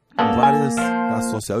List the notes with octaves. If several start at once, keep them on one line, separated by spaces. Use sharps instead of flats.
C#3 A#3 B3 D4 A4
G#5
F3 C5